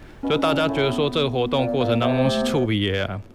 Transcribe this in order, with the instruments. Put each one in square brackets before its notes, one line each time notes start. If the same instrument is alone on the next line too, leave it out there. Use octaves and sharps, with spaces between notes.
[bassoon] B2 [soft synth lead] C#4
[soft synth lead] D4
C#4
[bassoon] A#2
[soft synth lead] C#4
[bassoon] A2
[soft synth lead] B3
[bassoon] A#2
A#2
C3
[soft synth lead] A3
B3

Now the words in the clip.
就大家觉得说这个活动过程当中是触笔的啊，